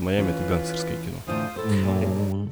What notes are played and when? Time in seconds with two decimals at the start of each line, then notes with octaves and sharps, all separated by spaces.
0.18 E3 C#4 F4 B4
1.27 A2 D3 E3 F4 C5 D#6
1.56 A2 A4 C5
1.84 A#2 A#3
2.00 G#2 F3 F#3